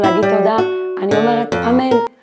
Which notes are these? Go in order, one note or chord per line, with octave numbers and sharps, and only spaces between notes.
E4
G3
F#4
D3
F2
A#4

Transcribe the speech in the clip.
להגיד תודה, אני אומרת אמן.